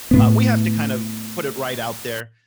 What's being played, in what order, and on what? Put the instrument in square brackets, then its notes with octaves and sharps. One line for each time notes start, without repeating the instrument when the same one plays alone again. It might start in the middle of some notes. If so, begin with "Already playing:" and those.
[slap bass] A2 B3